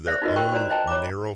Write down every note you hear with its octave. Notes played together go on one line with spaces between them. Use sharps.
C5 D5 E5
D#4 F4 F#4 A#4 B4 D#5
F#4 A#4 C5 G5 C#6
F#4 C5 D5 A#5
C5 D#5 G5 A5 A#5
C#5 A#5 B5 D6